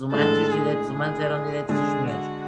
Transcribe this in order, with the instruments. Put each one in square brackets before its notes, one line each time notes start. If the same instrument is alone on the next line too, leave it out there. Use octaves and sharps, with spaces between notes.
[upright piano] A2 G#3 D4 [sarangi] A4
[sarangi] G#4
G#4
[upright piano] D3 G#3 D4 [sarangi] G#4
[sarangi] F#4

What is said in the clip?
humanos e os direitos humanos eram direitos das mulheres.